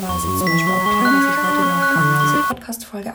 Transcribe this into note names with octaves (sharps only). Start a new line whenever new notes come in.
E2 C#6
E2
F#2 C#6
F#3
E3 B6
F#3 C#6
G#3 C#6
B3 F#6
C#4
F#6
D4
C#6
C#4 C#6
F#6
E3
D3 C#6
C#6
D4